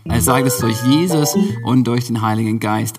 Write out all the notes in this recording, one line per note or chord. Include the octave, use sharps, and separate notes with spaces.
E2 E3
G4 B4 A#5 C6 F6 F#6
B2 C#5 A5 D#6 G#6
A#4 D5 F#5 G5 B5
F#3 G#3 G4 B5
A#2